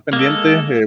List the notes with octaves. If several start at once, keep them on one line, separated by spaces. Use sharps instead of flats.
G#3 A#3 A4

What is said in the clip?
pendiente, eh,